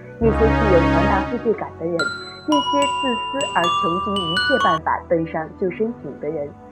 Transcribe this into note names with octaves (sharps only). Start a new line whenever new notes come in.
C#2 C#4 D#4
F6
B5
F7
F7
D6
F#7
F#6
C#6